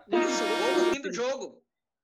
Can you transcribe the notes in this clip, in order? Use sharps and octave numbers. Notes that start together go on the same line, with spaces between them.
G3 A#3 D#4 F4
F#4
F4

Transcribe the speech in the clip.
Tá, isso, gol no fim do jogo.